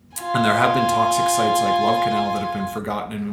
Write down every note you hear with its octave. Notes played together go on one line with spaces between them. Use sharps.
F4 G#5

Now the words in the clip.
and there have been toxic sites like Love Canal that have been forgotten in a